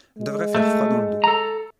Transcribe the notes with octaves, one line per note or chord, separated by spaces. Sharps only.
G#3
A3
A4 A#5